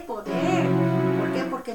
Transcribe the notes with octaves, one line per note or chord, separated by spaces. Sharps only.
C3 F3 F#3 C#4 E4 F#4